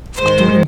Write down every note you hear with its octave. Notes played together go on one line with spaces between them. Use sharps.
G#2 D#3 G#3 C5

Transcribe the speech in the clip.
w którym